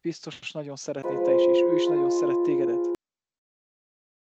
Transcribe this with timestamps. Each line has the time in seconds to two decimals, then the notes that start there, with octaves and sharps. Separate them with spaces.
1.03 F3 G#3 B4
1.87 F4